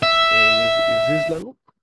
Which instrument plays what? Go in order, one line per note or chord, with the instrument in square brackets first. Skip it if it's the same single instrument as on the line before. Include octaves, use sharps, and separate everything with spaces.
[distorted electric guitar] E5